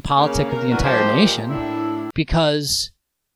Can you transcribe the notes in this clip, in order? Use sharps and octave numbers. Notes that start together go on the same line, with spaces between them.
C#3 A#3
A#4
D#3 E3 D4 E4 F#4 A#4
G2 F3 G#3 G4 C5 D#5
A#2
A2 D4 E4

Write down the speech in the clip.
politic of the entire nation because